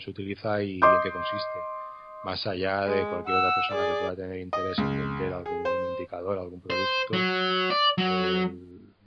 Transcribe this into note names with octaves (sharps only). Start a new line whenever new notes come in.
D#5 C6 D6 G6
G#3
F#5 E6
G#4 D5
D#5
C#2
G#4
C5
C5
F#3
D5
F#3